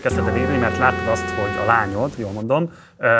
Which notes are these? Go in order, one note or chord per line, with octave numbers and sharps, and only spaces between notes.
F2 G3 A#3 F#4 G4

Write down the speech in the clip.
kezdted el írni, mert láttad azt, hogy a lányod, jól mondom,